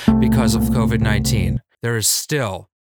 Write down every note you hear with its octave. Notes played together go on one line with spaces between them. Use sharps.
C2 A3
A#2
C2
C2
C2
C2